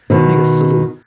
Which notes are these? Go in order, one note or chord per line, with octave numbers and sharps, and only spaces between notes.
B2 D#3